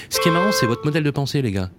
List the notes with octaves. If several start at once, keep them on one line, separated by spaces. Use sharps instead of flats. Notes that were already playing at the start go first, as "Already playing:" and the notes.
A4 C5 C#6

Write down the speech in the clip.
Ce qui est marrant, c'est votre modèle de pensée, les gars.